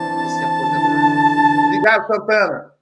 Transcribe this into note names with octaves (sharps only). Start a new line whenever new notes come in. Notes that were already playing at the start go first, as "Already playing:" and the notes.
Already playing: E3 C4 D4 A5
D3
E3
D3
D3
D3